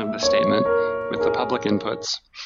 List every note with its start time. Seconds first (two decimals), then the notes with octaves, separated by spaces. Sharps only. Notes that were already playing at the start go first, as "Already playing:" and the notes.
Already playing: A#3 E5
0.23 C#5
0.65 A#4
1.16 A#4
1.21 G#4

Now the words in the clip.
of the statement with the public inputs.